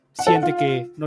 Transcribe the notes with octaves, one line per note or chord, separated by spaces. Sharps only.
F#5
A4
F#5
F4